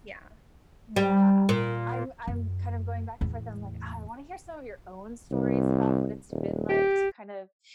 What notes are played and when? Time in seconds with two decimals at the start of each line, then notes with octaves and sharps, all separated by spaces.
0.96 G3
1.49 A#2
2.27 F#2
3.21 E2 A2
5.32 C2
6.31 D#1
6.69 G4